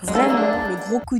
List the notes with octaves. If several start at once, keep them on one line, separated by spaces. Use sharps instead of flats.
G#3
A4
G#4
A#3
D4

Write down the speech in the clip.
vraiment, le gros coup